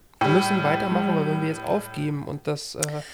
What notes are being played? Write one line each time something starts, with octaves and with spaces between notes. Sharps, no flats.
A2 G3